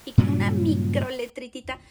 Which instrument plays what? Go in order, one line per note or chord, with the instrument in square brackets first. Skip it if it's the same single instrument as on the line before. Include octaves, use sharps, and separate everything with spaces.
[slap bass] G2 A#2 C#3 F#3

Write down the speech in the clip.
Y una micro letritita.